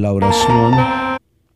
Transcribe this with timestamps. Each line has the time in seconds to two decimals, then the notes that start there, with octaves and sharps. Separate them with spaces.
0.22 A#3 A#5
0.30 A5
0.41 A5
0.50 A#5
0.73 A5
0.78 C4 A#5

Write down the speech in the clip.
la oración,